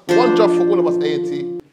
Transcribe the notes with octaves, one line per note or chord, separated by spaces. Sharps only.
F3 D4 C5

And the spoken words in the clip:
one job for all of us, A&T.